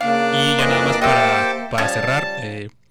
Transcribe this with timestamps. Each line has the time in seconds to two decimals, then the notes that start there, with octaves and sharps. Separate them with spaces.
0.01 C#3 A#3 D4 F5
0.59 F2 E3 C5 D#5
1.01 G4 A4 C5 D#5 E5 G5
1.78 F3 G3 C#4 C#5 A5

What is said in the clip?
Y ya nada más para, para cerrar,